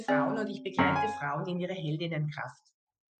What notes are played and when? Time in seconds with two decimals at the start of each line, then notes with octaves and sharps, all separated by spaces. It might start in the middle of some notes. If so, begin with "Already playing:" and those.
0.08 C4 G#4 D5
0.79 F#2
0.96 G#5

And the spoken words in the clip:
Frauen und ich begleite Frauen in ihre Heldinnenkraft.